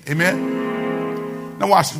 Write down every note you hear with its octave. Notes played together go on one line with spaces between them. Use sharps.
E3 F3 G#3 A#3 C4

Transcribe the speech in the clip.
Amen. Now watch this.